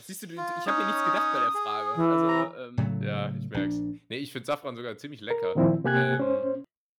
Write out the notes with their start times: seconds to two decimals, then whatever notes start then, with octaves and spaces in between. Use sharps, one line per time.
0.37 F4
0.67 C#4 D#4 C#5 D#6
1.55 G#4
1.96 E3
2.28 A#5
2.78 A2 C#3 F#3 A3
3.54 A#1 D4
5.30 A#4
5.55 A#2 D#3 F3 C4 E4
5.84 C3 A#3 G4 G#5 F#6 G#6
6.20 C#4 C5